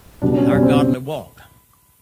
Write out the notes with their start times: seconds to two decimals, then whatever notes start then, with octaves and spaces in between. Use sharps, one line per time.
0.22 B2 G3 D4
0.32 D4
0.37 C#4
0.52 B2 G3 C#4
0.63 C4
0.72 C#4